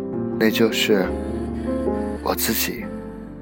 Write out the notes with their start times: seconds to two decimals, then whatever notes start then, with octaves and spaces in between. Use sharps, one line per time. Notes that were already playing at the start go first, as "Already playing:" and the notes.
Already playing: G3 C4
0.13 A#2
0.32 A#2
0.51 C4
0.70 G3
0.89 C4
1.09 G#3
1.29 A#2
1.47 A#2
1.67 C4
1.86 G#3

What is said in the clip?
那就是我自己。